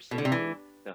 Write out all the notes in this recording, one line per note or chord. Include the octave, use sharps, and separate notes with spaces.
B2
D3
C3
E3